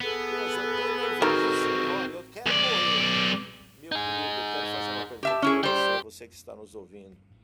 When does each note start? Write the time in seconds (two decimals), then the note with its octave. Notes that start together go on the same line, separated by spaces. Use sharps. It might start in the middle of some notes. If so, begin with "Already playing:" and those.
0.01 B3 G#4 A4 B4
1.22 D#3 C4 F#4 A#4
2.47 B1 D5
3.92 D#4 G#4
5.23 G4 E5 A5
5.42 C#4 E4 G#4
5.63 G3 G4 C5